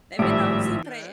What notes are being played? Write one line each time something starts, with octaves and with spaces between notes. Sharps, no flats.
G#1 A2 F3 G3 E5 D7